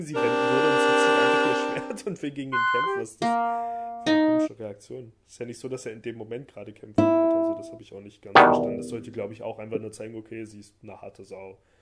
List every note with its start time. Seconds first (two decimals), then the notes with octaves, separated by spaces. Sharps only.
0.15 C4 D4 G4 A#4
2.53 C6 F#6
2.85 G4
3.22 A#3
4.06 D#4
6.98 E4
8.35 E2 B2 D#3 G3 B3